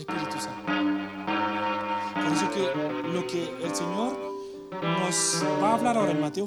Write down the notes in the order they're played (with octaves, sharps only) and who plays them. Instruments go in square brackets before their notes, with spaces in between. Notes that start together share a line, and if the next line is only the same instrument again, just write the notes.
[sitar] G2
F#2
G2
F#2
G2
A2
C3
D3
B2
B2
G2
F#3
E3 G3
E3
D3 F#3
D3